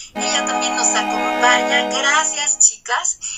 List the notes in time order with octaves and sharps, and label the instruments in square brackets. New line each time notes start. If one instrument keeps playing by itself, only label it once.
[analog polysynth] G#3 F#5 [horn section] B3 [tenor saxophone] D#4 [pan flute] G#5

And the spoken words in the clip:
Ella también nos acompaña. Gracias, chicas.